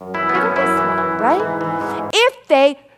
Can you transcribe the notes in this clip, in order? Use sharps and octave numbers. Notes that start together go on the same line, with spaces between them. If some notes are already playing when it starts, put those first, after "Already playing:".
Already playing: F#2
E3 E4
B3
F#2 C#4
F#2 E4
E3
E3
G#2
E3
E3
G#2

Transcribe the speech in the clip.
give them this one, right? If they